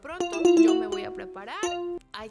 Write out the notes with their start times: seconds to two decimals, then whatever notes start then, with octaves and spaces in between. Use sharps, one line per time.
0.20 F4
0.33 E4
0.45 F4
0.57 E4
0.68 F#4
0.92 F#4
1.63 F4